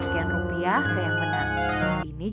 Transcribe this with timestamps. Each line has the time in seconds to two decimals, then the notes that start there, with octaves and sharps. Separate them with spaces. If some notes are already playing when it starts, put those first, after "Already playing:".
Already playing: F#2 F3 F#6
0.77 F#6
0.85 G#2 G#6
0.89 F3
1.01 F#6
1.17 G#5
1.33 F#5
1.57 F5
1.69 D#5
1.81 D#3 F#3 F5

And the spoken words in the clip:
sekian rupiah ke yang menang. Ini